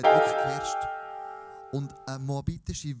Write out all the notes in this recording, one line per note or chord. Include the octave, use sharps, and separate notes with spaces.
G4 A4 D#5 F5 G5 G#5